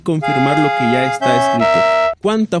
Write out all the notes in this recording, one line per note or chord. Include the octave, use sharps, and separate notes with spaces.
G#4 F5
C#4 E5 G6
A#4 E5